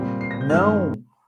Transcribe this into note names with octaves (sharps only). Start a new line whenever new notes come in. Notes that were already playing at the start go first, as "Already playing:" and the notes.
Already playing: A#2 G3 C4
C7
A#6
G6
G2 D#3 A3 C4 F6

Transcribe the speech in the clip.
Não